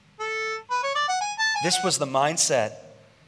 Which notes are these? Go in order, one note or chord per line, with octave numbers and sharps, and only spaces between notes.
A4
B4
C#5
D5
F#5
G#5
A5
G#5
F#5